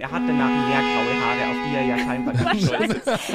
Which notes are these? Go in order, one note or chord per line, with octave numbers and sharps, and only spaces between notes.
B3 G#4